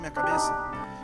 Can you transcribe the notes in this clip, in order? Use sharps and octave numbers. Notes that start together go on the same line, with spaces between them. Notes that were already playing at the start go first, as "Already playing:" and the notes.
D4
G4
D#4
D4